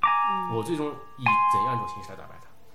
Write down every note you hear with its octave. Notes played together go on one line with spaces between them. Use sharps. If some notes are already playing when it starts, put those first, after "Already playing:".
G#5 A#5 D6
G#5 C6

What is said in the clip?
嗯，我最终以怎样一种形式来打败它？